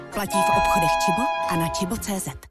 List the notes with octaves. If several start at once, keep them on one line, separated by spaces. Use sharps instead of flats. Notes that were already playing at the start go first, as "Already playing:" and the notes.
E5 G#5 B5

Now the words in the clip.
Platí v obchodech Čibo a na čibo.cz.